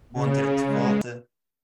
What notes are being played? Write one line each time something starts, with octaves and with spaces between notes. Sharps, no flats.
C#3
G#3